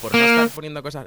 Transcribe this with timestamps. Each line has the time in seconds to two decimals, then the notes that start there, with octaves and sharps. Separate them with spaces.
0.14 A#3